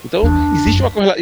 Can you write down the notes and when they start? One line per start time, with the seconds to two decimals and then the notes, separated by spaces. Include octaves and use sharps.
0.23 E2 D4
0.66 F#2